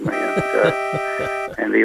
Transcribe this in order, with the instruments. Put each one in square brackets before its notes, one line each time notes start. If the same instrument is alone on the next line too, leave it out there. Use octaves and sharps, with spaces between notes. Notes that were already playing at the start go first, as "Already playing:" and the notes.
[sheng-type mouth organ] G4 D#5 E5 G5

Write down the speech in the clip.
me, and uh, and he